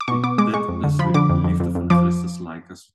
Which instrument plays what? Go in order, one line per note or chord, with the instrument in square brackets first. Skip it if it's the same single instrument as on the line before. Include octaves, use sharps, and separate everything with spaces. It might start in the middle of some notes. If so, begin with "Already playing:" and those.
[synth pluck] D6
B2 C#6
B3 D6
G#3 D6
G#3 C#6
F2
D3
F3 B5
D3 D6
F2
F2
F2
F2
F3 D6